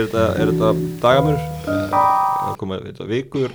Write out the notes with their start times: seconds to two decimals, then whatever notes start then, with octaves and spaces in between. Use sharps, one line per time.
0.16 F#2
0.37 C2 E3 D4 F#4
1.11 D#2 B4 F5
1.67 G2 D4 D#5 F6
1.93 D5 G5 A#5 B5 D6 D#6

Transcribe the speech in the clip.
Er þetta, þetta dagamur? Eða koma þetta vikur?